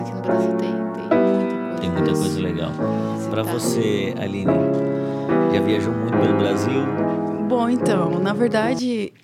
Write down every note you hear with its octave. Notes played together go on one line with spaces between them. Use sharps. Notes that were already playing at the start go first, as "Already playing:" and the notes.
Already playing: A#2 F#3 B3 D4 F#4
F#3 A3 C#4 F4
G3 B3 E4
D#3 G3 A#3
A2 E3 A3 C#4
C3 F3 A#3
C#3 F3 G#3 C#4 E4
E3 G3 B3
G#2 E3 G3 C4
E3 G#3 B3 D#4
D3 F3 G#3 C#4
E3